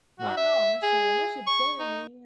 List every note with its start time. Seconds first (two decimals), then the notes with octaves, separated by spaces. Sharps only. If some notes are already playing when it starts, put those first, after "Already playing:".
0.19 F#4
0.37 E5
0.83 G#4
1.47 C#6
1.80 D#4